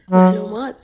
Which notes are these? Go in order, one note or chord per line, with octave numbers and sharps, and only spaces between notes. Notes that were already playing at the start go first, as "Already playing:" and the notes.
F#3